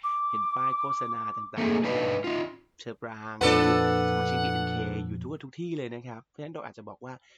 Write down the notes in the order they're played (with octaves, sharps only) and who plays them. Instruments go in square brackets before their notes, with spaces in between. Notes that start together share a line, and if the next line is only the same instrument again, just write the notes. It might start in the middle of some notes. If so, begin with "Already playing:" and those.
[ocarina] D6
[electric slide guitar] A3 A#3 C4 C#4 D#4 G#4
D4 D#4 B4 F5
D#4 F4
[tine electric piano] F2 A#2 F3 [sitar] D4 A4 B4 [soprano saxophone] F#5